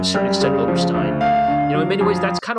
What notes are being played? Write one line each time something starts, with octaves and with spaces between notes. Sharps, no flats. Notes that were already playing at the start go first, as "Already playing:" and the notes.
Already playing: F#2
G3
C#3
F3
D2
A3 F5
D3
F#3
F2